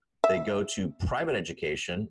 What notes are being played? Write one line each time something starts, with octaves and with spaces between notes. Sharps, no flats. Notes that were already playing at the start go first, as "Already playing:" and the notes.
E5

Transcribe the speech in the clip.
They go to private education,